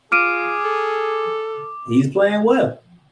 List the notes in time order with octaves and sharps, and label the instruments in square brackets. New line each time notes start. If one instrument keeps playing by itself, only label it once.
[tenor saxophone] F4 [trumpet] G#4 [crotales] D6 [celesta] F6 D7 D#7
[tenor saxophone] A4